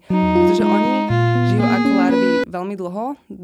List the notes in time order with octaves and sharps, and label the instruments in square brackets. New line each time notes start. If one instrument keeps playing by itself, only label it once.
[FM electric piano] F#3 [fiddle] D#4
[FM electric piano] F4
[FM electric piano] G#3 [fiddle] D#4
[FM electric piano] G#3
[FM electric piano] A#2 [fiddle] F4
[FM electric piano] B3
[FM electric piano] A#3 [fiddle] G#4
[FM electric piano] C#4
[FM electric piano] A#3 [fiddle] B4